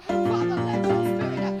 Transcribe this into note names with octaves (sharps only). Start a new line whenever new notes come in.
G3 F4
A#2
F3
A#2
G3
G4
A#2 F4
G3
C3
G3